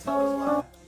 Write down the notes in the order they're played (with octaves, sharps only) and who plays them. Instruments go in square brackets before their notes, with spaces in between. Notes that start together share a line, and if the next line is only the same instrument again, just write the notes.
[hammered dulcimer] C#4 [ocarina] C#5
[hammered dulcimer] D4 [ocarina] D5